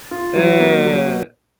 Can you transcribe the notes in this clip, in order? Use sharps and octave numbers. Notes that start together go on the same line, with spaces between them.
F4
F#3
A#3
F#3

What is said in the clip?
É,